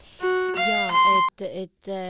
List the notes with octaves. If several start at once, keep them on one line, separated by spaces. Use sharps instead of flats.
F#4
F5
C6